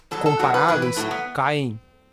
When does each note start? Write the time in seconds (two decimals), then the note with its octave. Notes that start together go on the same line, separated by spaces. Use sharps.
0.11 B2 F#3 A4
0.26 A4
0.39 B2 F#3 F#4
0.54 B4
0.68 A2 E3 B4
0.82 B4
0.96 A2 F#3 A3
1.11 B3